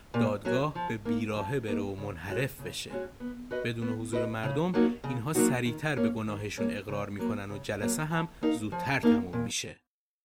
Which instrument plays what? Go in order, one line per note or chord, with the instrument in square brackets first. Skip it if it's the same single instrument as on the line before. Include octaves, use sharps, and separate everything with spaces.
[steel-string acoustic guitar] A#2
F#3 C#4 F#4 A#4
F3
A#3 D#4
F3
A#3 D#4
C#3
G#3 C#4 F#4
C#3
G#3 C#4 F#4
B3
F#4 B4 D#5
B3
F#4 B4 D#5
C#3
F#3 A#3 D#4 F#4
C#3
F#3 A#3 D#4 F#4
D#3
A#3 C#4
D#3
A#3 C#4
C#3
F#3 A#3 C#4
C#3
F#3 A#3 C#4
F3
A#3 D#4 A#4 F5
F3
A#3 D#4 A#4 F5
A#2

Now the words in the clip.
دادگاه به بیراهه بره و منحرف بشه. بدون حضور مردم اینها سریعتر به گناهشون اقرار می‌کنن و جلسه هم زودتر تموم میشه.